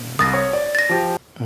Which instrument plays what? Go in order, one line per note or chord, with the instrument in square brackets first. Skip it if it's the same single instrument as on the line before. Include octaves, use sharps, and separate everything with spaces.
[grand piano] C2 [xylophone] D#6 A6 A#6
[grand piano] C#5
D5
[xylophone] A6 A#6
[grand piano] F3 G4